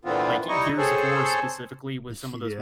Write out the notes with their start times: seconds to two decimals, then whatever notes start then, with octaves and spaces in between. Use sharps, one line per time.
0.05 A#2 D3 E3 B3 C4 F4
0.49 G3 D#4 E4 D#5 C#6
0.78 C4 G#4 A4 C5 C#5